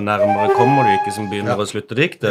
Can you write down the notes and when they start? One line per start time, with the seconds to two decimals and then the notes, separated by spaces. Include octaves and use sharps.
0.18 D#5
0.28 G5
0.37 A5
0.47 G4
0.56 G#5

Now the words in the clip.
Nærmere kommer du ikke, som begynner å slutte diktet.